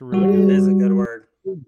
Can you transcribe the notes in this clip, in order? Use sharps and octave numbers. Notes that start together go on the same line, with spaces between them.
G3 F#4